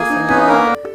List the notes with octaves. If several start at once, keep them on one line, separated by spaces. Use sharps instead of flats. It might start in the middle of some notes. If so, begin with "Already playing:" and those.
Already playing: A#3 G#4 G#5
D#4
B3 C#4 B4
A#3 A#4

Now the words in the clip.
enseñó a,